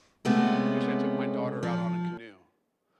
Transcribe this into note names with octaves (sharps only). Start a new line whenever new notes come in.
C3 G#3 A3 B3 C#4 F#4
F3